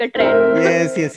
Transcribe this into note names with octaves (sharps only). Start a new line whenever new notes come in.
C4 A#4 E5